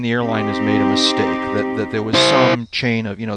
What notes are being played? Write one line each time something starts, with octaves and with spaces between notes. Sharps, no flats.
C4 D#4 G4
E4 C5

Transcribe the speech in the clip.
the airline has made a mistake that that there was some chain of you know